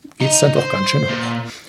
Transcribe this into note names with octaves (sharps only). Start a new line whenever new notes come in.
D#4
C5
A#2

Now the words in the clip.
geht es dann doch ganz schön hoch.